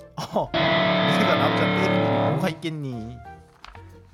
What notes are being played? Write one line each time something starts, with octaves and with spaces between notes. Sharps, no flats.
D3 E4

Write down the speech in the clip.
어. 내가 남자 때릴 일이 뭐가 있겠니?